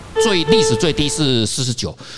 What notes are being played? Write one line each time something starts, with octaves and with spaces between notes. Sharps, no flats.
A4
A4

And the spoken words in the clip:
最历史最低是四十九，